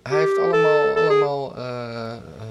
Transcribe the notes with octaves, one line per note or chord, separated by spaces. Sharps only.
G4
A4
A4
G#4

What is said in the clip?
Hij heeft allemaal... allemaal eh, eh,